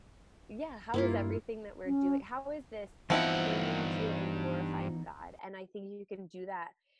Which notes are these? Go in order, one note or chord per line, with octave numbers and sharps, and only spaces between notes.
G2 A#3 E4 F4
C#4
G2 E3 F3 B3 C4 D#4 E4 F#5